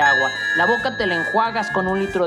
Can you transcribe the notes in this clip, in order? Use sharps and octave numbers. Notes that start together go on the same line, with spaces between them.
G#6 A6